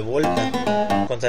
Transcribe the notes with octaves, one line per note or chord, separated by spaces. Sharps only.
F2
C4
B3
G#3
G2